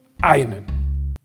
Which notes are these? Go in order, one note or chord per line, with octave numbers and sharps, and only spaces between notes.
G2
C#2